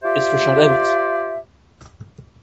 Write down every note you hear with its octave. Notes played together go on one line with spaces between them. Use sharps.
F4 G4 C5 D5 E5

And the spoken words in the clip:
ist Richard Evans.